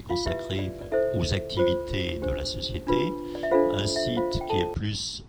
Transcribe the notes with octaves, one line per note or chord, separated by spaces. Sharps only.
F4 F5
E4 G4 B4 E5
D5
D5
E4 A4 C5 E5
F4 C5
D4 G4 C5
D4 F4 B4
D5
E5
D4 F4 A4 C5 F5
D5
E5
F4 C5 F5
G5
A4 A5